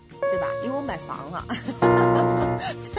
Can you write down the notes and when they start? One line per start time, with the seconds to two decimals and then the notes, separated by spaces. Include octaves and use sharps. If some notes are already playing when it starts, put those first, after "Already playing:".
0.22 C#5
1.82 B1 F4 A#4